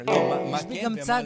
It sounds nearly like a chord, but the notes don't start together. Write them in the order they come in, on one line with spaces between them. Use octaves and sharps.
A3 G3 F#3 E3